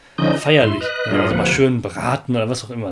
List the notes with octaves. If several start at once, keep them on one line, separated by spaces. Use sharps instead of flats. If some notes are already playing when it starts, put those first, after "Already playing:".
D3 F3 C#4 D#4 D#5 G6
D#5
G#2 E4 C6
B4 D#5 F#6
D4 F4 G#4 A#4 D#5
D2 C3 F3 A#3 B4 F#5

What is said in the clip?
feierlich. Ne? Ja. Also mal schön braten oder was auch immer.